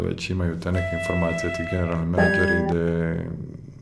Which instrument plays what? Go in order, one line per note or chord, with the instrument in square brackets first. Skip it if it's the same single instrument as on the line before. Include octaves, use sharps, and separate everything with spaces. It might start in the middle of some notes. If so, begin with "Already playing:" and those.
[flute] E5
[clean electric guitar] G3 [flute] G#6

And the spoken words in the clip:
već imaju te neke informacije, ti generalni menadžeri, gde